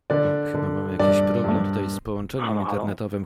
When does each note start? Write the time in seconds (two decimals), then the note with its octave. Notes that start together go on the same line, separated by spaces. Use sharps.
0.10 D3 D5
0.54 D3
0.99 G2 D5
1.44 G2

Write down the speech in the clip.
chyba mamy jakiś problem tutaj z połączeniem halo, internetowym.